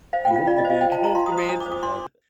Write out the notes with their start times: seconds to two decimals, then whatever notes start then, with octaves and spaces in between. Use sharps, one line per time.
0.13 C5 F5
0.25 G5
0.30 F4
0.36 F5
0.47 F4 D5
0.58 D#5
0.65 C5
0.70 F5
0.81 C5 G5
0.92 A5
0.98 F4
1.04 A#5
1.15 F4 C6
1.26 D#6
1.32 C5
1.37 D#6
1.49 D4 D#6
1.60 D6
1.66 C5
1.72 D6
1.83 D4 C6